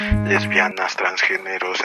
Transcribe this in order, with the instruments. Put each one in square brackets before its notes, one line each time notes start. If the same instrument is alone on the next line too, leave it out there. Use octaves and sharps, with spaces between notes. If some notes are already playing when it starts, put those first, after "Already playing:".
Already playing: [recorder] G#3
[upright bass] G#2